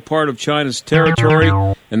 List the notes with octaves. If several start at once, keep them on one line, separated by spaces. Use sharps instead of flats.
D#3
E3
A#2
D#3
G2